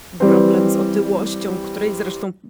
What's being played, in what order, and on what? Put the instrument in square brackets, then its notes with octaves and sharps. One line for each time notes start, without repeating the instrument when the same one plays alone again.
[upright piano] E3 G3 C4